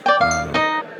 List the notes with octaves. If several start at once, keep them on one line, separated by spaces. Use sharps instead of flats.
D5 G5
F5
D#4 D#5